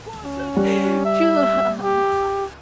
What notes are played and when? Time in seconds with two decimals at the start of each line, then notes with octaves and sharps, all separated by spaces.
0.24 C#4
0.56 G3
1.05 E5
1.82 G4